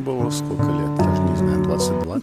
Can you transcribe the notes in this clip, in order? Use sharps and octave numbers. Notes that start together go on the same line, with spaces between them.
D3
D3
F#2
F#3
B3